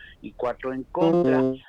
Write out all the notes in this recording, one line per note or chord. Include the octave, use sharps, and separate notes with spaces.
E3
F3
C3